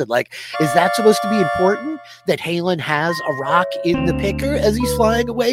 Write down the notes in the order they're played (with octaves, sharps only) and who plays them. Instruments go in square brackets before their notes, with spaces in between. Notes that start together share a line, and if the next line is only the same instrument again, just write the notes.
[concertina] D5 F5 C#6
[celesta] C6 A#6
C#5 E5
[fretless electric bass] D2 C4 [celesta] E7 F7
[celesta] B4 B5